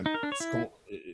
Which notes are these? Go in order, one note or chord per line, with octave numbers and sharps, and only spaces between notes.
D#4
A#4
D4
C#5
E4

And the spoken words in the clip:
ce qu'on, euh,